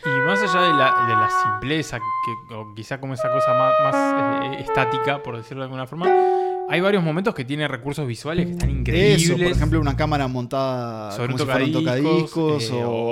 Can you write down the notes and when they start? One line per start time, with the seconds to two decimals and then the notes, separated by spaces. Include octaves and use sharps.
0.04 B4
0.46 F#4
2.00 C6
3.20 D#5
3.92 C#4
4.68 A4
6.03 F#4 G4 F#5 G5
8.38 F3
8.63 B1
9.01 D#3
9.55 A#1